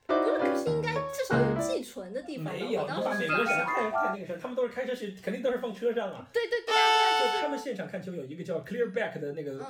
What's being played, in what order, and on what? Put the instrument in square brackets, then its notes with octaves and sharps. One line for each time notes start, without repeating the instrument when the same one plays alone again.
[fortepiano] D#4 E4 F#4 C5 D5 D6
C#4 F4 G4 B4 D5
D#2
C#5
C#2 G#3 A#3 F#6
E4 D5
[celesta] C5 D#5
G#6
D#6 F6 D#7 E7
F5 G5 F6 C#7 D#7
B5 C#6 D#6 A6 C7
E5 F#5 G5 A5 D6 F6
[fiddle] A4 F#5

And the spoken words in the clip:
不是，可是应该至少有寄存的地方。没有，你把美国人想的太太那个啥，他们都是开车去，肯定都是放车上啊。对对对啊，对啊，就是他们现场看球有一个叫 clear back 的那个